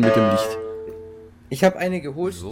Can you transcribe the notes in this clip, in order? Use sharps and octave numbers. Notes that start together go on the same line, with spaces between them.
A2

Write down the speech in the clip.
mit dem Licht. Ich habe eine geholt, Wieso?